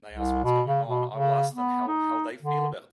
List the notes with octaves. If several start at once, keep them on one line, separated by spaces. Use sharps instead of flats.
C2
B2
C#3
B2
C#3
B3
D#4
D3